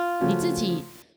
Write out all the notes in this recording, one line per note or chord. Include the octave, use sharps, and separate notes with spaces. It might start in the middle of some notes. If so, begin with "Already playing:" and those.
Already playing: F4
C#3 F3 A3 C#4 F#4